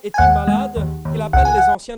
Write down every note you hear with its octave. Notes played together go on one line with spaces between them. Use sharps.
G#5
D#2 F#5
G#3
D#2
D#2
C#2 F#5
G#5
F#5